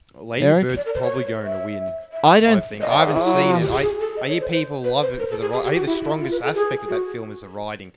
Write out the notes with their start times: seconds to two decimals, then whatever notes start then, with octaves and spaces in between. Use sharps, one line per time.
0.77 D5
0.86 A#4
0.94 C5
1.02 C#5
1.45 E5
2.13 E5
2.81 D#5
2.89 D5
2.97 C#5
3.06 G#4
3.15 E4
3.26 E4
3.37 F4
3.49 F#4
3.60 G4
3.72 G#4
3.83 G#4
4.00 A4
4.17 D#5
4.28 C#5
4.40 C5
4.51 C5
4.84 B4
5.02 C5
5.19 A#4
5.30 A4
5.42 G#4
5.53 G#4
5.64 G4
5.76 F#4
5.86 E4
6.04 E4
6.21 F4
6.32 B4
6.44 A4
6.55 G#4
6.88 F#4